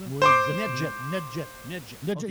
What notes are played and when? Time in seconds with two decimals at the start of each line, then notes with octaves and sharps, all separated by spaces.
0.22 C5 C6 D6